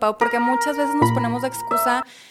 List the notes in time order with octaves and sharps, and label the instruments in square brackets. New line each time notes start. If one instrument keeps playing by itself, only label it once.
[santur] A#4
[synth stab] A#2 B5
[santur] E5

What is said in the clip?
Pau, porque muchas veces nos ponemos de excusa,